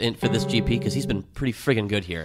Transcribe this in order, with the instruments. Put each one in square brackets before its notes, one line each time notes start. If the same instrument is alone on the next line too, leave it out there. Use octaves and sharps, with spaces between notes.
[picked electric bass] C#3 F#3 G3